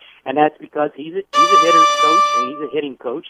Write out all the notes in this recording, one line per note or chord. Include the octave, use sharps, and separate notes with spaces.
D5 D6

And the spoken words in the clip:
and that's because he's a, he's a hitter's coach and he's a hitting coach.